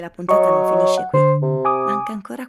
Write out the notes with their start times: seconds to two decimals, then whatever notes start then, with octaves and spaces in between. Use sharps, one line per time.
0.29 F#3 C#5 D#5 C#6
0.97 F#5
1.14 D3 C5
1.42 C3
1.65 G#5 D6 D#6